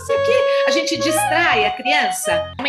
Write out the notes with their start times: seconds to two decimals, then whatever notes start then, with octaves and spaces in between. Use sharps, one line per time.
0.09 C#5
1.00 C#5
1.08 D#5
1.18 G#5
1.27 F#5
1.40 F5
1.46 F#5
1.85 F#5
2.25 D#5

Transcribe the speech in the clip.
sei o quê a gente distrai a criança, uma